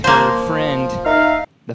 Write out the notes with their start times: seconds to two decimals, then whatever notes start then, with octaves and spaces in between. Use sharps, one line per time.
0.04 F3 A#3 C5
1.05 D#4 E5 F5